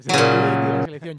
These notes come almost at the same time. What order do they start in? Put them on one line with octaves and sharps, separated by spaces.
F#3 C#3 A#2